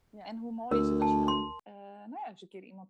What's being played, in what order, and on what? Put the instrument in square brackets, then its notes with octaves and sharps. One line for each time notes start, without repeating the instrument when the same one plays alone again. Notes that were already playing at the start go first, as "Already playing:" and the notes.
[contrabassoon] D2 [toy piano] A#4
[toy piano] A5
C6